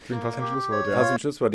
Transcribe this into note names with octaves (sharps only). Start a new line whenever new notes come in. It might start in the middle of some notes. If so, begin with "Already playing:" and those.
A#3
G4
C#5
F4